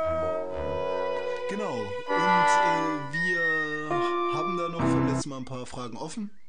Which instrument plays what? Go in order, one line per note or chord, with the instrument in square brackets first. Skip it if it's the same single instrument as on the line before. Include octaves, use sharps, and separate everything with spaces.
[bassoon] F#2
[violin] B4
[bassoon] G2 [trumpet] D4 [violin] B5
[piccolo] A#6
[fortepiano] F4 [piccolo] D6
[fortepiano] C2 C3 E3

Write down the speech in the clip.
Genau, und äh, wir haben da noch vom letzten Mal ein paar Fragen offen.